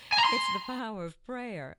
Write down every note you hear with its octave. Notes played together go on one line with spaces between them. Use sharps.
G#5
A#5
C6